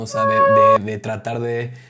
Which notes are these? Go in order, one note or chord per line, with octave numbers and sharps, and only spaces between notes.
C#5